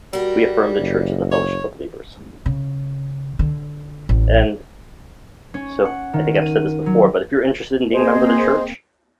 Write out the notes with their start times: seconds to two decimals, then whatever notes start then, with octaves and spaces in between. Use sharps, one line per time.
0.13 G3 F#4 A#4
0.79 F#1
1.32 C#5
2.46 C#3
3.39 D3
4.09 A1
5.54 C#4
5.85 F#5
6.13 D#3
6.42 D#7
6.86 F#3
7.91 A#3 C4 G#4 C5 D#5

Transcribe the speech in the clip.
We affirm the church as a fellowship of believers. And so I think I've said this before, but if you're interested in being a member of the church,